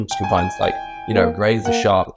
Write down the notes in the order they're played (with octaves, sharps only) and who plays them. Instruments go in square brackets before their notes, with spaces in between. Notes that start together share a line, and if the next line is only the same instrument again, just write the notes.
[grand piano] G5
G#5
G#5
G5
[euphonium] A#3
[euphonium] A#3 [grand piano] F#5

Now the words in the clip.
which combines like, you know, razor sharp